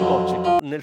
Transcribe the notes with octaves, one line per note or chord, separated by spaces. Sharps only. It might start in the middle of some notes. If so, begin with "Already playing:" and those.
Already playing: F2 D3 F#3
F3